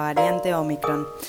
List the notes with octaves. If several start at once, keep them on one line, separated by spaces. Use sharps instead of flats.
F#4 A#4 D5 F5 A#5 C6
G#4 A#4 D#5 G#5 D#6